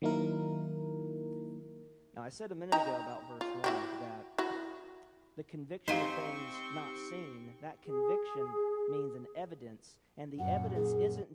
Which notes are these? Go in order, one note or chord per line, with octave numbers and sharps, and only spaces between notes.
D#3 F#3 A#3 D#4 E4 A#4
D#4 G5 A#5
F4
E4 F#4 G4
E4 F#4
C4 D#4 G4 C5 D#5 F5 G#5 C#6
G#4
F#2 A#2 F#5
G#4